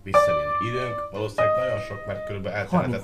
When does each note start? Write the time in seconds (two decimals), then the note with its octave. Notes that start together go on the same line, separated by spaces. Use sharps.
0.14 D5 D6
1.38 D#5 D#6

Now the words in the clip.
visszavinni. Időnk valószínűleg nagyon sok, mert körülbelül eltelhetett